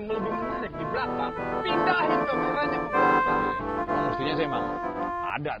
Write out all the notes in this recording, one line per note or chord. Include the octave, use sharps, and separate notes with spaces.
E2 B2 A3 A4
F4
F4
B2 A3 E4
F4
E4
B2 A3 E4
F4
A4
E2 B2 G3 B3
E2 B2 G3 B3 B4
A4
E2 D3 F3 A3
E2 D3 F3 A3 F4
F4
D5
E2 D3 F3
E2 D3 F3
E2 D3 G3 B3 C5
E2 D3 G3 B3
G2 E3 A3
A4
F4
G2 E3 A3 F4
G2 D3 F3 B3
G2 D3 F3 B3
G2 F3 B3 E4
F4